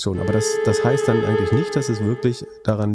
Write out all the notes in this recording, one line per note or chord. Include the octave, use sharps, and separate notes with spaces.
G#4 A4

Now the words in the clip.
schon. Aber das, das heißt dann eigentlich nicht, dass es wirklich daran